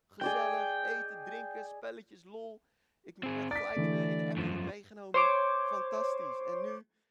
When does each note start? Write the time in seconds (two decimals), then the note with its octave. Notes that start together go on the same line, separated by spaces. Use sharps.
0.21 G#4 D5 D#5 G5
3.23 C4 G#4
3.51 D5 A6 B6
3.76 D3 E3 A3
4.37 F#2 F3
5.14 C5 C#5 D6